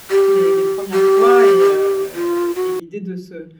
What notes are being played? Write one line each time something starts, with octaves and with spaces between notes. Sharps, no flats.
G4
G4
F4
F#4